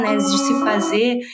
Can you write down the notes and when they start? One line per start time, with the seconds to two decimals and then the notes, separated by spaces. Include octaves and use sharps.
0.07 C#4 E6
0.34 C#6
0.62 E4 E6
0.68 F#4
0.76 E4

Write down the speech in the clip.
né, de se fazer,